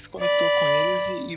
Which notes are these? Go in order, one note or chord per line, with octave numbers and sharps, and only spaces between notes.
D5 B5